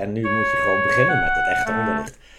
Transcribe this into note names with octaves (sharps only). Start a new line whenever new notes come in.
C#5
F#5
A3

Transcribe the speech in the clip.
En nu moet je gewoon beginnen met het echte onderricht.